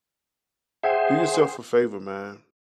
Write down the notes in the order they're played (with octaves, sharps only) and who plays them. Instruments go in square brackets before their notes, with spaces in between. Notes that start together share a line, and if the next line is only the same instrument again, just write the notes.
[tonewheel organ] G#4 C5 [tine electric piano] E5 F#5 G5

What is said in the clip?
do yourself a favor, man.